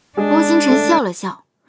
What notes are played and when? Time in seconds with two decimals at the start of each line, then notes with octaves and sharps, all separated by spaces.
0.17 G#3 D4 G#4
0.69 A3 A4